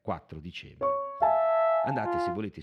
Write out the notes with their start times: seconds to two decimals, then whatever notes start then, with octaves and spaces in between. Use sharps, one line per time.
0.81 C#5 C#6
1.22 E5 F5 G#5 A5
2.05 F4